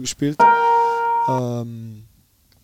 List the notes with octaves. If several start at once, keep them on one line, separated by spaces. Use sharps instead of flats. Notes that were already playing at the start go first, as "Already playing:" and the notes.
A#4 G5